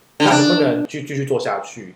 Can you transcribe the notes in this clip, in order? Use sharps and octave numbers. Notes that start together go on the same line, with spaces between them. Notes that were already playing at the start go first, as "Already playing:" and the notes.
D3
G3
D4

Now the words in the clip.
那能不能继继续做下去？